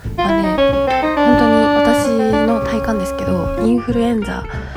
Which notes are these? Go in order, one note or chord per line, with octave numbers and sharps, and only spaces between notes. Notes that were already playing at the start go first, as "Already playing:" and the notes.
F4
E4
D#4
C#4
C#4
C4
D#4
D4
C#4
C4
D4
C#4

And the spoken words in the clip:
はね本当に私の体感ですけどインフルエンザ